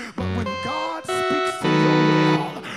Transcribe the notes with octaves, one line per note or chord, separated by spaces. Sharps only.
F#2
C5
F#4 E5
D#3 F#3 A4 B4